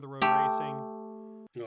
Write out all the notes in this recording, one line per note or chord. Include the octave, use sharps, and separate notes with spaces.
A3 G4